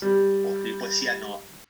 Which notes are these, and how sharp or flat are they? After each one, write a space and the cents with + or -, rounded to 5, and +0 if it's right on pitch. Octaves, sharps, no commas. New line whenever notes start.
G3 +5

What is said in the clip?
o escribir poesía no,